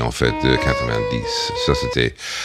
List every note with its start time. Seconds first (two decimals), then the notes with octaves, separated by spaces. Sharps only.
0.25 D#4
0.58 C#5
0.90 B4
1.23 A#4
1.56 B4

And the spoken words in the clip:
en fait, de 90. Ça, c'était